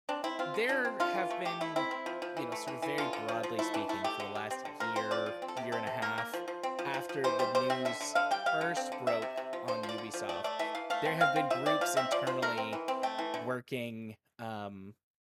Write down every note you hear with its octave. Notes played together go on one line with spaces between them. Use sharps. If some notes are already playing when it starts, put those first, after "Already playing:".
C4 D4
C4 E4
C4 F4
D3
F3 D4
C4
D3 F4
E3
A3
A3 G4
A3 E4
C4 E4
C4
F3
F3
E3
A3
E3
E3
D3 F4
D3
F3
F3
A3 E4
E3 D4
A3 E4
A3 G4
D3
G3
C4
D3
F3 A#4
C4 C5
F3 D5
F3
C4
A4
C3 G4
C4 A4
C3
A#3 A#4
A#3
F3
F3
C4
F3
F3
F3
E3 C5
G3 C5
G3 C5
C4 E5
D3 E5
D3
D3 F5
G3 G5
G3 F5
D3
C4
D3
C3 E5
C3
C3
F3
D3 C5
F3
D5
D3
F3
A3 D5
A3 D5
E3 E5
E3 F5
A3 F5
C4
C4 F5
C4
F3 E5
C4 D5
F3 F5
C4 E5
F3 D5
F3 C5
A3 A#4
C4
E3
C4
A3 G5
E3
D3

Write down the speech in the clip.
there have been, you know, sort of very broadly speaking for the last year, year and a half after the news first broke on Ubisoft, there have been groups internally working um